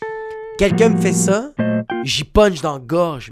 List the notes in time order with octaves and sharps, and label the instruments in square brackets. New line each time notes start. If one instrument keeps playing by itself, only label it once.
[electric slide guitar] A4
A2 F3 G3 A#3 F#4
A#2 F#3 A3 C5 D#5
A#3 F4 G5